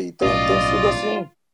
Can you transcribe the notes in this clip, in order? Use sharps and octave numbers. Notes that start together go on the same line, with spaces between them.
B1 A2 C#4 F4 D5 D#5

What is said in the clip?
E tem, tem sido assim,